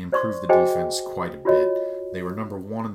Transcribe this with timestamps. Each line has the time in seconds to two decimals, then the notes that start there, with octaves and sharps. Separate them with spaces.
0.12 C5 D5 C6 C#6
0.49 F#4 G#4 C5 D#5 G5 G#5
1.45 F4 F#4 C#5 D#5